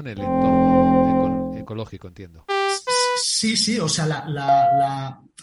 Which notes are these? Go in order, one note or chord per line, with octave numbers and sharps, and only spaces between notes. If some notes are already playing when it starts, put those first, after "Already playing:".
F1 C4
G4
B4
F5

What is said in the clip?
en el entorno ecológico, entiendo. Sí, sí, o sea, la, la,